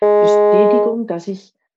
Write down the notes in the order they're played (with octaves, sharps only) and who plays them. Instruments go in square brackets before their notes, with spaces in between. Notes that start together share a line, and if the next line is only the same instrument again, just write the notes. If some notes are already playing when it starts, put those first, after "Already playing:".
[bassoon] G#3